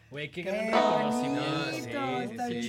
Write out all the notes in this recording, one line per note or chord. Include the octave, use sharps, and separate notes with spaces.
A3 B3 D#4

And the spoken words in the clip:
Güey, qué gran reconocimiento. bonito, sí, está sí, bien sí.